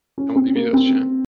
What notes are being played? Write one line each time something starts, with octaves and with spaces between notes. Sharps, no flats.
C#4
C4
A#3
C4